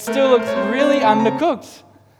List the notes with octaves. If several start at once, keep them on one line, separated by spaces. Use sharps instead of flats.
A3 A#4
C5
A3
A#4
C#5
C4 C5
C4 C#5
C#3 A5
A#5